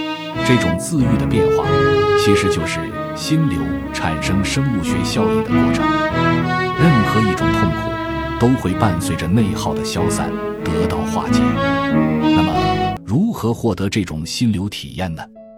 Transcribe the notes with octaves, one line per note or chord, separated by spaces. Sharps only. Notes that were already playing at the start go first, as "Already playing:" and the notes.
Already playing: D#4
C#2 B2 E4
C#2 C#3 E3
A4
G#1 F#2 C#3 E3 G#4
E2 B2
E4
E2 D#3 D#4
C#4
C#2 B2
D#4
C#2 C#3 E3
C#4
A1 G#2 E3 B3
A3
B1 A2 E3 B3
D#4
E2 B2 E4
F#4
C#2 C#3 E3 F#4
B1 A2 E3 E4
E4
C#2 B2
G#1 F#2 D#3 D#4
C#4
A1 G#2 D#3 A3
A3
A1 A2 E3 G#3
G#3
E2 D#3 A3
A3
A1 A2 E3 B3
C#4
D#2 D#3
D#4
G#1 G#2 E3 F#4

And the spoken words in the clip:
这种自愈的变化，其实就是心流产生生物学效应的过程。任何一种痛苦，都会伴随着内耗的消散得到化解。那么，如何获得这种心流体验呢？